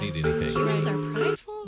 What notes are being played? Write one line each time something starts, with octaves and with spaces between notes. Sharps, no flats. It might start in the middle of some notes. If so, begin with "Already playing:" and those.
Already playing: D#3
A#3 G4 A4
D#3 F#4 G#4
D4
A4
F#4 G#4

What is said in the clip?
need anything. Humans Right. are prideful?